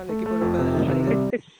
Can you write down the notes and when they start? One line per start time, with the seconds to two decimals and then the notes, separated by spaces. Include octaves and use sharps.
0.09 A3
0.26 A3
0.42 F2
0.58 C3
0.74 D#3
0.91 C3
1.07 G3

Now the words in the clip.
al equipo europeo de la Ryder.